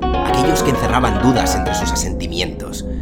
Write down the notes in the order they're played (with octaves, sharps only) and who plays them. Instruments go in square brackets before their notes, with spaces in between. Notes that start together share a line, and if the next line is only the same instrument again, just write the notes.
[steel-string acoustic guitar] F#4
C#4 F4
C#3 F#4
F#3 A#4
A#3 C5
C3 C#5
F#4
C3 G#4
G#4
F#3 F#4
D#5
A#3 F5
C#4 F#5
C3
D#3 G#5
A#3 A#5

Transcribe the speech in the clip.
Aquellos que encerraban dudas entre sus asentimientos,